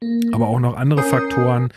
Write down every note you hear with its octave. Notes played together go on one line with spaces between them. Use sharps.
A#3
C#4 A#4 G#5 D#6 G6 C7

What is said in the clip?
aber auch noch andere Faktoren.